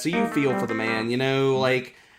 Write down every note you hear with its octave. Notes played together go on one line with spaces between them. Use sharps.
A#3 D#4
A3
G3 C4
C4
G3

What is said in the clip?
So you feel for the man, you know, like